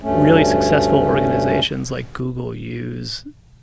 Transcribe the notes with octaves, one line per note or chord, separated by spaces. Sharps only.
D2 G2 A3 C#4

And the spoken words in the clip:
really successful organizations like Google use